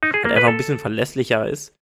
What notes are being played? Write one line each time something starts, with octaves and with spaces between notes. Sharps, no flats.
D#4
G#4
A#3
B4
A4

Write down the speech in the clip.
halt einfach ein bisschen verlässlicher ist.